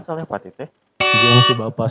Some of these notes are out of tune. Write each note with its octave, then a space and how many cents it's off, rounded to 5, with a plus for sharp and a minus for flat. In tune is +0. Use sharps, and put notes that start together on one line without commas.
F#4 +25 D5 -5